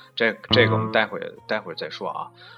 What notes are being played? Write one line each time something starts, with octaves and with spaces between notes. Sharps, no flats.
A2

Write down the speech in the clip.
这这个我们待会待会再说啊。